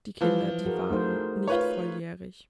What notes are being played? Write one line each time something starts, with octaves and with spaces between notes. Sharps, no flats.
E3 F3
F#4 G#4 A#4
A3 D#4 C5
F4 B4 C#5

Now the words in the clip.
Die Kinder, die waren nicht volljährig.